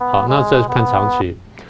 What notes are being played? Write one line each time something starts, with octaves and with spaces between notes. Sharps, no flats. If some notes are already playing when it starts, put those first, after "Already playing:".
Already playing: B3
G#3
B3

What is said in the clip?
好，那再看长期，